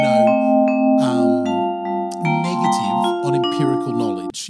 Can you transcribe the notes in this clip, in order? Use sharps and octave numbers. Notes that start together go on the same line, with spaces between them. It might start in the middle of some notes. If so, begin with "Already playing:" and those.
Already playing: A3 D#5 G5
C4
C4
F4
G3 F5 A5
G3
A#3 G5 A#5
A5 C6
G3 G5 A#5
A#5
F5 A5
F4
D4